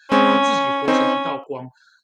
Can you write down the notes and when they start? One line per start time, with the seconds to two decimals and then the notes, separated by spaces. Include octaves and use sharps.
0.11 G#3 C4 C#4
0.88 C4 C#4 D#4